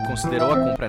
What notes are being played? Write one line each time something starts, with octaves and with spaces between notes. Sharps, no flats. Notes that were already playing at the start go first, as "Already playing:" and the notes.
Already playing: A2 G5
E3
E5
C4